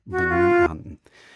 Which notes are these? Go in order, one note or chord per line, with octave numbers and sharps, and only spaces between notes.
F#4
F4